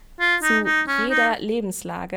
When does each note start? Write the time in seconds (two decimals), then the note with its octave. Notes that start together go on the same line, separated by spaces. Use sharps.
0.20 F4
0.42 D#4
0.66 D#4
0.88 C#4
1.11 D#4